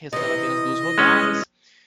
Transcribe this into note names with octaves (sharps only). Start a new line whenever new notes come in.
C3 E3 D#5
G#3 C#4